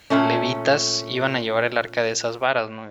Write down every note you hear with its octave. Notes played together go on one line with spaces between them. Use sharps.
A#2 A3 C#4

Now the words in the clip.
levitas iban a llevar el arca de esas varas, ¿no?